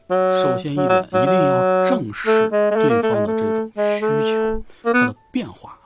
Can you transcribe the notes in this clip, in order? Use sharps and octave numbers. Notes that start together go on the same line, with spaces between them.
F#3
F#3
F#3
F#3
F#3
A3
G#3
G#3
A3
A#3
A3
G#3
A3
G#3
A3
A#3
B3